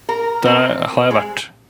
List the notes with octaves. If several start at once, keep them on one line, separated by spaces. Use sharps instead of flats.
A#4
C4
G#3